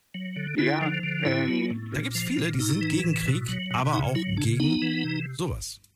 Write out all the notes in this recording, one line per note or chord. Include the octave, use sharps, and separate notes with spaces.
F#3
D3
D3 E4
F3
D3
A2 E4
F#3
A2
A#2
F3
A#2
A2 D#4
E3
A2
B2
F#3
B2
C#3 D#4
F#3 E4
C#3 D4
B3 D#4
E3
C3